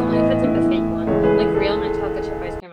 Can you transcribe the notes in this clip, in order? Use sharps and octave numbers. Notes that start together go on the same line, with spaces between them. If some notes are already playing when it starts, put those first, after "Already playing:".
Already playing: A2 E3 B3 E4
B4 D#5
A2 E3 B3 E4
C#2 C#3 E3 A4 C#5
G#4 B4
G#4
A4